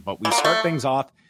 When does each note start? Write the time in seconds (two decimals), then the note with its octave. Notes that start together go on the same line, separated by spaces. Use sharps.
0.25 E3
0.31 A#3
0.38 D3
0.45 A3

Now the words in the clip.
But we start things off.